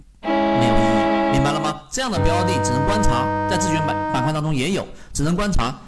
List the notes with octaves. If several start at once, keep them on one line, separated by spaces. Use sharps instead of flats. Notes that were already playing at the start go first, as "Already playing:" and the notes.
G#3 C#4 E4
G2 D#4